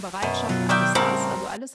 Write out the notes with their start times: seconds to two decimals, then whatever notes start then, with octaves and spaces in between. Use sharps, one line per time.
0.22 F#2 B2
0.49 B2 F#3 F4
0.69 D#3 D5 E5 G5
0.95 A2 C#3 G3 C4 A#4 F#5